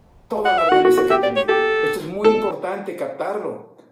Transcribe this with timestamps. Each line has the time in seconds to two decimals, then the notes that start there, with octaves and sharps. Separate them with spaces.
0.45 F#5
0.58 E5
0.69 F#4 F#5
0.85 F#4
0.98 F#4
1.10 G4 E5
1.23 D5
1.36 C#5
1.48 G4 A4
2.24 A4